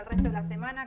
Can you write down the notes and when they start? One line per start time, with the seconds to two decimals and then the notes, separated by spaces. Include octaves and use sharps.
0.12 F#3
0.18 C#4
0.24 E3